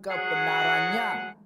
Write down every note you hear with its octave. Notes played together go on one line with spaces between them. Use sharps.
F#3 G#4 F#5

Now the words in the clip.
kebenarannya.